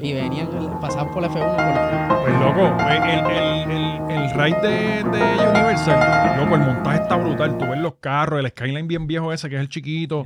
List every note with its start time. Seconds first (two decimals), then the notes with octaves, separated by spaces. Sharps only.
0.03 F1
0.20 F2 D#3
0.37 F1
0.54 F2 D#3
0.72 D#2
0.89 D#3 C5
1.06 D#2
1.24 D#3
1.41 D#2 D#5
1.58 D#3 F5
1.75 D#2 D#5
1.93 D#3
2.10 A#1 C5
2.27 A#2 F3
2.45 A#1
2.62 A#2 F3
2.79 D#2 F5
2.90 F5
2.96 D#3
3.02 F5
3.13 D#2 D#5
3.25 C5
3.31 D#3
3.37 D#5
3.48 D#2
3.65 D#3
3.82 D#2
3.99 D#3
4.17 C2 F5
4.34 C3 F3
4.51 C2 D#5
4.69 C3 F3
4.86 C2
5.04 A#2 F3
5.21 C2 A#4
5.38 A#2 F3 D#5
5.55 D#2 F5
5.73 D#3
5.90 D#2 D#5
6.01 F5
6.07 D#3
6.13 F5
6.24 A#1
6.41 G#2 F3
6.59 A#1
6.76 G#2 F3
6.93 A#1 D#5
7.10 A#2 F3
7.28 A#1
7.45 A#2 F3
7.62 F5